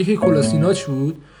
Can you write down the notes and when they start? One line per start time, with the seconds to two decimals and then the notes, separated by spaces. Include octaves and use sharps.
0.22 A2 C#5
0.42 A2